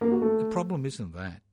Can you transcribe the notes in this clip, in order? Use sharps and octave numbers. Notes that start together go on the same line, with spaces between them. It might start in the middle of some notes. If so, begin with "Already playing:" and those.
A#3
F#4
A3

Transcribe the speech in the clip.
The problem isn't that.